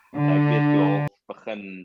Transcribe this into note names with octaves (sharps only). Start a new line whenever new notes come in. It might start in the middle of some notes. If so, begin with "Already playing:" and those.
D3